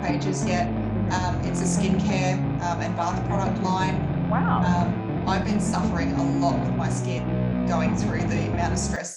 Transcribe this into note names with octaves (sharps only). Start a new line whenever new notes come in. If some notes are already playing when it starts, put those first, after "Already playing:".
Already playing: D2
C#3 D4
D4
G#1 A3
G#2
F1
F2
D2 G#3
C#3
A1
A2
B1 F#3
F3
A2 F#3
F3
F1 D3
F2
B1
A2
D3
F1 F3
G#3
F#3
F2 G#3
A3
C#2 A3
C#4
C#3 C#4
C#4
B1 B3
B2
B1
B2
G#1 A3
G#3
G#2 F3
D3
C#2 F3
F#3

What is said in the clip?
pages yet. Mhm. Um, it's a skincare um, and bath product line. wow. Um, I've been suffering a lot with my skin going through the amount of stress